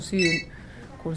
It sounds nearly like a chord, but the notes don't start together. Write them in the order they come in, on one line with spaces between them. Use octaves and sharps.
E7 B6 C#7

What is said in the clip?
syyn kuin